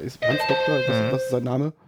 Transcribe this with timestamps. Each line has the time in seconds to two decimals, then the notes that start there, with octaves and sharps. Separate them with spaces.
0.23 D#5
0.31 C5
0.40 A5
0.49 C5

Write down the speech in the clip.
Ist Hans Doktor? Was, mhm. was ist sein Name?